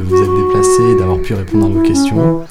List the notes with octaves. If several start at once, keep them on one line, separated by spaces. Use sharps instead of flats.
F#4
F#4
E4
E4
C#4
E3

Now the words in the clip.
vous être déplacé et d'avoir pu répondre à nos questions.